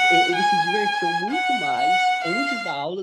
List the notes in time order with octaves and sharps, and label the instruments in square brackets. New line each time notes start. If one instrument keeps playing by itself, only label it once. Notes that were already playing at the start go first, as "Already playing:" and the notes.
Already playing: [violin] F#5
G#5
F#5
F#5
F5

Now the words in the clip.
eles se divertiam muito mais antes da aula